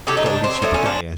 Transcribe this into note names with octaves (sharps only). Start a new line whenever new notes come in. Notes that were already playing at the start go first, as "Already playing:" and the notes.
C#3 F#3 A3 G4
D#4
D4
C4
A2 F#3 A3 D4
C#4
D4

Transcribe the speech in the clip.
coalitiepartijen.